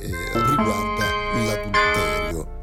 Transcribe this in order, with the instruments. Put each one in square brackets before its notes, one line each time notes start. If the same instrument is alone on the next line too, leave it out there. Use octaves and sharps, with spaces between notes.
[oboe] C5
[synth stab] A#2 [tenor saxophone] A4
[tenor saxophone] G#3 [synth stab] A3 [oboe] C6
[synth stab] G6
[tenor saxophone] G#3 [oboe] D4 [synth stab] C6 A6 D7
[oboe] A4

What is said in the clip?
eh, riguarda l'adulterio.